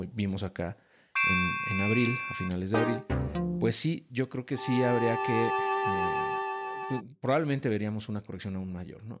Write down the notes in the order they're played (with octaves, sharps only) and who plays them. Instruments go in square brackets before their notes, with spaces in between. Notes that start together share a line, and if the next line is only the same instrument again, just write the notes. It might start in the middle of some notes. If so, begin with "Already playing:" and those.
[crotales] C#6 G6 C7 D7 E7
[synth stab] G#3 D#4 G4
[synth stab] D2 G2 [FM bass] C3
[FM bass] F3
[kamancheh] G4 A5